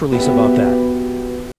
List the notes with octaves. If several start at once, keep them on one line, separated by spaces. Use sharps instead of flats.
B3 F#4 G4 E5